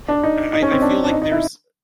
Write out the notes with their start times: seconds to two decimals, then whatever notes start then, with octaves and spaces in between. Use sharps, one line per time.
0.08 D4
0.23 D#4
0.53 D#4
0.62 C#4
0.71 C4
0.82 D4
1.04 D4
1.11 D#4
1.22 D#4
1.32 E4